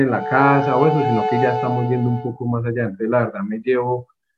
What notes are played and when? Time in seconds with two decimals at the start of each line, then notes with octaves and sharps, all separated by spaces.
0.14 A4 F#5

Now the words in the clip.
en la casa o eso, sino que ya estamos yendo un poco más allá. Entonces, la verdad, me llevo